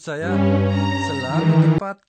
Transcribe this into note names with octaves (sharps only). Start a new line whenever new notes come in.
G2 C#4
A#5
D#3 E3